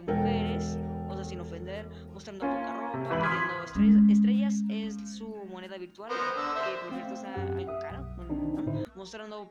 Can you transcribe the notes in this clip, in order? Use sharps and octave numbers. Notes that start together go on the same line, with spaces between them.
E1 A4 A#4 G5
A#3 C#4 F4
C3
G#1 E3 B5 F#7
C6 D6 D#6 F6 G#6 B6
G#3 C#4
B3 A#4 C5
D3 E6
C5 E5
A3 C4 F5
F#2 G4 F#5
E5 D#6
B1
D#3 C4 D4 D#4
A2 D3 D#4 E4 C5